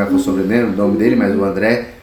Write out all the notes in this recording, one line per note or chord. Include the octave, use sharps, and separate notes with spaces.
C#4
C#4
F#4
E4
D#4
C4
A3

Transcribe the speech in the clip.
é que é o sobrenome, o nome dele, mas o André,